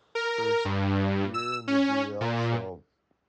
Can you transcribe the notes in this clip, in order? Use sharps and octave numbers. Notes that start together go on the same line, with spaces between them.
A#4
G2
E6
C#4
A#2